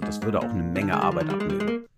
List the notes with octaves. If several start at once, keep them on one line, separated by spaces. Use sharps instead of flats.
G#2
G#2
A#2
C3
D3
G#3
G3
F3
D#3
G3
G#3
G3
G#3
A#3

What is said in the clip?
das würde auch eine Menge Arbeit abnehmen.